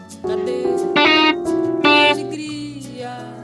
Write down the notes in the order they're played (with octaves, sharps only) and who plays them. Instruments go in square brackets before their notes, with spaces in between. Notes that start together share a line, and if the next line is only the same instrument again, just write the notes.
[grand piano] F#4 G#4
F4 G4
[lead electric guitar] D4
[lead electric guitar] D#4 [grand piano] F4
[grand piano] E4 F#4
[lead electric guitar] D4 [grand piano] F4 G4
[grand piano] F4 G4